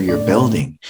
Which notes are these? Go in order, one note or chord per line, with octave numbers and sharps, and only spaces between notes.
A2 A3 D4 D5